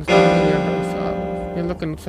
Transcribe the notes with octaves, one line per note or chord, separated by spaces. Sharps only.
D#2 F3 G3 B3 D4